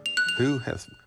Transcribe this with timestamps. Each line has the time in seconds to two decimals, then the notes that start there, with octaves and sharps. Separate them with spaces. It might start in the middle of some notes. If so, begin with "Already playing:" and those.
0.06 F7
0.17 F#6
0.29 F7